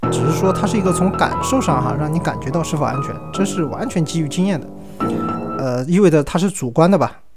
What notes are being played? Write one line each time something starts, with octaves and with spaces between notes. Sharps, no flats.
E1 E2 B2 E6
D#6
D#6
E6
B5
C#6
D#2 D#3 G#3 B5
B5
C#6
D#6
G1 G2 G3 E6
A#1 G#2 E3 A#3 E6
E6